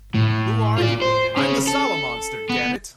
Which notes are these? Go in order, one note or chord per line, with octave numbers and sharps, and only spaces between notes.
A2
F4 D5
C5
C#4 G#4
A4
B3